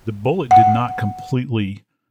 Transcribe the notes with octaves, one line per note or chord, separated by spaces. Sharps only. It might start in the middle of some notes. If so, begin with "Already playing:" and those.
F#5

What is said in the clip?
The bullet did not completely